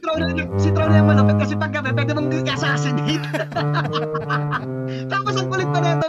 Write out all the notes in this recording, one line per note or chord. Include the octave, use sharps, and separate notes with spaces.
F2
G2
G#2
A#2
C3
D3
D3
D#3
D3
C3
C3
D3